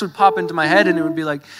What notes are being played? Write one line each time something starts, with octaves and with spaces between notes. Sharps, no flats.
A4
D#4 E4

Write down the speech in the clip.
would pop into my head and it would be like,